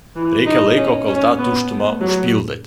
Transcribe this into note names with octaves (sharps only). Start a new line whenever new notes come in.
E3
D#4
C#4
C#4
B3
A3
F#3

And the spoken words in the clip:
Reikia laiko, kol tą tuštumą užpildai.